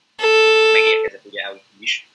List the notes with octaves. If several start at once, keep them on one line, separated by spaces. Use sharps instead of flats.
A4